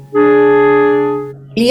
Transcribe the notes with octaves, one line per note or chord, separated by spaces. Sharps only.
D4 G#4